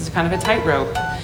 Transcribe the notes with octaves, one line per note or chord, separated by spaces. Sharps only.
E5
A5
A#4 B5
F#5 A5